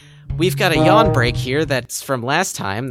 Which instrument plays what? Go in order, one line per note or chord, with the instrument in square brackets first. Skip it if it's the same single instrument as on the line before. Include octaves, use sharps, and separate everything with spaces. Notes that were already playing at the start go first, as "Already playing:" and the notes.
Already playing: [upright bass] D3
C#3
[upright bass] C3 [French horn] D#3
[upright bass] A#2
A#2
B2
B2